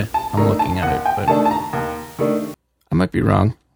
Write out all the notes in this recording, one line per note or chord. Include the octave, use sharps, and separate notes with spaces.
A5
D#3 A3 D4 A#5
A5
D#2 F#5
G5
D#3 A3 D4 A5
A5
A#5
D#2
D#3 A3 D4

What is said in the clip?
okay. I'm looking at it, but I might be wrong.